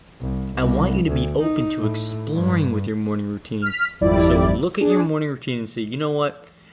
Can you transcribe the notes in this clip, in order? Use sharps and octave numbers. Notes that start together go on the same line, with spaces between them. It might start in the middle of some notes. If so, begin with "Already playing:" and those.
C2
C2
D2
D#4
A2
G2
F6 B6
G#1 F2 G3 E4 D5
D4 G#4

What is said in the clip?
i want you to be open to exploring with your morning routine. So look at your morning routine and say you know what?